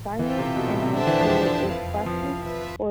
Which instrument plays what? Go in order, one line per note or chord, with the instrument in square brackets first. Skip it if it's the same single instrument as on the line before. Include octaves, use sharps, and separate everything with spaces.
[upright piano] E3 [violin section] F4 A4 E5 G5
[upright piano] C3
B2
A2
C3
[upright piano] D3 [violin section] D4 G4 C5 E5 A5
[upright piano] E3
F3
[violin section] C4 E4 B4 F5
[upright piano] F3
[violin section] F4 B4 E5